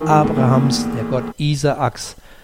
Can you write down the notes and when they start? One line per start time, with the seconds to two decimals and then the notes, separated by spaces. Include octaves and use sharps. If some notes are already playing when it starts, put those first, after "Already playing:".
Already playing: D#3 E3
0.10 G#2
0.24 A2
0.36 A#2
0.51 B2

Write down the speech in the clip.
Abrahams, der Gott Isaaks